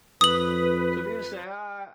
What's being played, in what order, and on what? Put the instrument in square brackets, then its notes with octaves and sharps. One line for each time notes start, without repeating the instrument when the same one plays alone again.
[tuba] F2 [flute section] B4 [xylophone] D#6 F#7